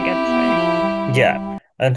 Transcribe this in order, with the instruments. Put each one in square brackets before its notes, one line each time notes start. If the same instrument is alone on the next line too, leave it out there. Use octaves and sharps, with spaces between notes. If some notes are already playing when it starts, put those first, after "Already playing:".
Already playing: [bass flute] C4 [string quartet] E4 G4
[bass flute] B3
F3
G3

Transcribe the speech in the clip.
against me? Yeah. And